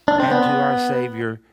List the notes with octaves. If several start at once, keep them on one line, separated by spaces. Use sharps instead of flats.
D4
C4
B3